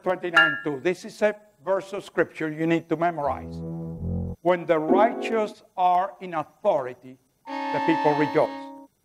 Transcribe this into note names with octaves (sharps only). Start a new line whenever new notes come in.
F6 G#6 A6 F7
E2
F1
A#3 C4 C#4 E4 F#4 G#4
C#4 D#4 A5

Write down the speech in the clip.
29 2. This is a verse of scripture you need to memorize. When the righteous are in authority, the people rejoice.